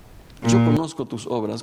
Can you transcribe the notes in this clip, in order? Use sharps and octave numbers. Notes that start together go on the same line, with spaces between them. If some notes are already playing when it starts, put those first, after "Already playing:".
A#2